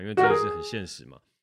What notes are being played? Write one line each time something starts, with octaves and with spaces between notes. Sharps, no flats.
F#4
A#4
G#4